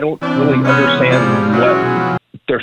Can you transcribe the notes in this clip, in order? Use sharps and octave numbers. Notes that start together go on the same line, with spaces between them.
E3 C4 D4
C3
C3
G#3 B3 C#4
E3
C3
F3 G3 G#3
B2
F4
E3 F#3 C#4
G#3
B2
F3